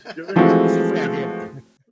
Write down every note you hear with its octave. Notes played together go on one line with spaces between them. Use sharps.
E3 F3 G#3 A3 C4 F#4